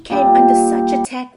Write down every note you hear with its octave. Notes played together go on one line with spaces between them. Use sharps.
A#2 G3 G4